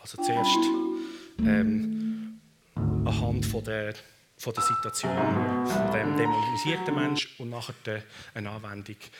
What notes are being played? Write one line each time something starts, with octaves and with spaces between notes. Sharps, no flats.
D4 F4 G5
G3 C#4 D4 B5
B3 C#4 E4 F#4
F#4
D#3 A3
G#1 D2
E6
F#2
G#2
B2
C2
D3
A#5
F#3
D3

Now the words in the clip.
Also zuerst ähm, anhand von der, von der Situation von dem dämonisierten Mensch und nachher eine Anwendung